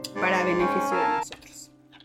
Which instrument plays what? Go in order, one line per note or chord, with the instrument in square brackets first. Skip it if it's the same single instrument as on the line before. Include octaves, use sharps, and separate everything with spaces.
[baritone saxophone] G#2 [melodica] D5
[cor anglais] C#4 [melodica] G5
[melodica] A4 F5 G#5 [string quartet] A#4 A5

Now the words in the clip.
para beneficio de nosotros.